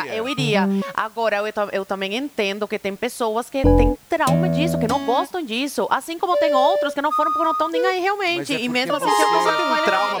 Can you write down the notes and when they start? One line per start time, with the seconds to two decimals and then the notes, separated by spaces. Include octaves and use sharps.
0.24 D#6
0.38 D3
0.54 G3
0.82 C#5
3.64 F1 D4 B4 G#5
4.27 E2
4.89 C#4
6.33 D5
7.11 D#6
7.73 B4
9.07 G#4 A#5 C6
9.45 D#5 A#5 D6 F6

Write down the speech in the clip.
iria? eu iria. Agora, eu, eu também entendo que tem pessoas que têm trauma disso, que não gostam disso. Assim como tem outros que não foram porque não estão nem aí realmente. é e mesmo assim, você- tinham Você, tem com um trauma